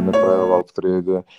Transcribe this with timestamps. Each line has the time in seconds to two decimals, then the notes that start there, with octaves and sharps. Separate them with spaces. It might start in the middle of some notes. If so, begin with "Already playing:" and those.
Already playing: B2 A3
0.13 C#5